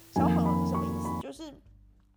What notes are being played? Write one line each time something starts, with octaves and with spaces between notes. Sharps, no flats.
F2 D#3 A#3 G#5
B5
C#6
B5